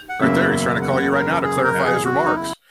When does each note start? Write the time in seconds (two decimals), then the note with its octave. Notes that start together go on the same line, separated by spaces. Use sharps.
0.09 F#5
0.21 F#1 E2 C#3 F#3 A#3 E5
0.51 E5
0.82 F#5
1.12 A#4
1.43 G#4
1.64 A#4
1.85 G#4
2.05 F#4
2.26 D#4
2.35 E4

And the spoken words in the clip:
right there, he's trying to call you right now to clarify No. his remarks.